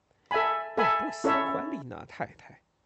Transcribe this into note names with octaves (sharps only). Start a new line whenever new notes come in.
A4 E5 G#5 B5
A4 E5 G#5 B5
C#4 E4 A4 C#5 E5